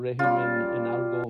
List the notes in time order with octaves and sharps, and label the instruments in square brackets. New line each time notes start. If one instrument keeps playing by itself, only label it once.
[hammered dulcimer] C#3 G3 F4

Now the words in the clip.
régimen en algo